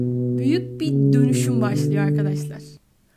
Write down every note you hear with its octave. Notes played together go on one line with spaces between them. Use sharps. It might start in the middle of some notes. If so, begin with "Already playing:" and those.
Already playing: B2
C#3
B2
D3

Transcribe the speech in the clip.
büyük bir dönüşüm başlıyor arkadaşlar.